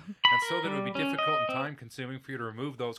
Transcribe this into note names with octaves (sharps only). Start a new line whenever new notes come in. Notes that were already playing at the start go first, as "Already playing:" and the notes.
B5
A#4
G3
C#4
D#5
C4